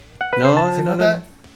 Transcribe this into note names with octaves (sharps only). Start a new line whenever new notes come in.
F#5
B4
C5
A5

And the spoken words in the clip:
No, Se no, nota- no.